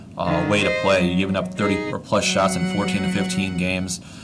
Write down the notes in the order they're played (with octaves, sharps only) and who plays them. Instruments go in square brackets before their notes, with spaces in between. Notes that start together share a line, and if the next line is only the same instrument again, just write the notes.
[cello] D3 D#3
C5 D#5
F#3
D#4 G#4
[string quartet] F#3 F#5